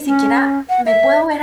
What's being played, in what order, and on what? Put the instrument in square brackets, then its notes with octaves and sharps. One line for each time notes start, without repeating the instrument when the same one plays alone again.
[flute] C#4
F#5
E5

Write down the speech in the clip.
siquiera me puedo ver